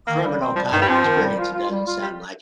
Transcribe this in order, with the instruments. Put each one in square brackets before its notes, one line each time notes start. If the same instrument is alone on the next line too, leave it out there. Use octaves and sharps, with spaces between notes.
[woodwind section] D#3 [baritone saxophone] A#3
[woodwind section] G3
C4
[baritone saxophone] F3 [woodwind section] G3
[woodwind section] G2 [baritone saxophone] D#3
[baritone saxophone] G3
[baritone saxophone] F3 [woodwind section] C4
[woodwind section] D#3
G3
F4
F4
G3
F4
[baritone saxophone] G3